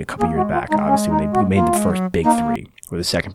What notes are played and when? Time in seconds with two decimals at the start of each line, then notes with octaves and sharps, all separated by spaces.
0.19 A#3 G#4
0.36 G#3 F#4
0.54 F4
0.70 G#3 D#4
0.88 C#4
1.11 D#4
1.34 F#4
1.56 A#3 F4
1.73 G#3
1.90 F#3
2.24 A#3 D#4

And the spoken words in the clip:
a couple years back, obviously, when they made the first big three or the second